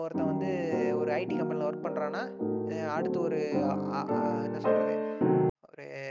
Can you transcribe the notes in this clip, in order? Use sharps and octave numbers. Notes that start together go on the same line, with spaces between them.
F#2 D#3 G3
A#2 G3 C4 F#4 A#4
D#3 F#3 A#3 D#4
G3 C4 G4 A#4 D5
A2 A3 D#4 F#4 A#4
D3 F#3 A3 C4
G2 D3 G3 C4 D#4
A#2 G3 D4 A4
A3 D4 A4 C5 D#5
C3 D#3 F#3 A3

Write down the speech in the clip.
ஒருத்தன் வந்து ஒரு ஐடி கம்பெனியில் ஒர்க் பண்ணுறான்னா அடுத்து ஒரு என்ன சொல்கிறது ஒரு